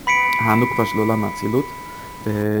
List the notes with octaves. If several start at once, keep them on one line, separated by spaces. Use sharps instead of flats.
B5 B6 C#7 D7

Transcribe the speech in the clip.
הנוקבה של עולם האצילות.